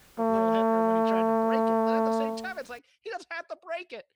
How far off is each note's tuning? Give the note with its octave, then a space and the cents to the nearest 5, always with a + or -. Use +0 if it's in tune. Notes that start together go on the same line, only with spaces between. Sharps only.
A3 +35